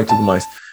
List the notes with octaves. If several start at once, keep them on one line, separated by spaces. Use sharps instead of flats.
A5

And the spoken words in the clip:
e tudo mais.